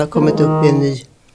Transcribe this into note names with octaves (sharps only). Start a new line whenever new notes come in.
A#3
F3
G#3
D#3